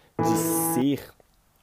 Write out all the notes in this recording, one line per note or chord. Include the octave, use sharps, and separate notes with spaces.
E3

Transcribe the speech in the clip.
de ser